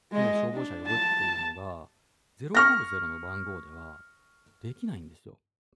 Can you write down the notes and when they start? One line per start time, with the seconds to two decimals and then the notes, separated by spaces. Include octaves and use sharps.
0.12 G#3 D#5
0.53 D4
0.87 A5
2.55 C#6 F6 A#6